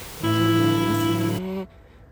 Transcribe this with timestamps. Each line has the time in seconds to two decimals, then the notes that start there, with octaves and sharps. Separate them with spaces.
0.22 A1 E4
0.57 G2 D3
0.89 A1
1.22 D3